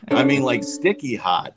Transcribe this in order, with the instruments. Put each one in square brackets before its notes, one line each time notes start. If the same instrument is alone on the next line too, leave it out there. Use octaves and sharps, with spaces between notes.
[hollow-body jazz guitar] C#4 D4 A4 C5 C#5